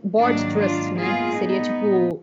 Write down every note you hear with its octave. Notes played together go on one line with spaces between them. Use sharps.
G#2 D#3 F#3 A#3 D4
D4 F4
A#2 G#3 B3 F4 G#4
B3 D#4
A#2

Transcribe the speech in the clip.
board trust, né? Que seria tipo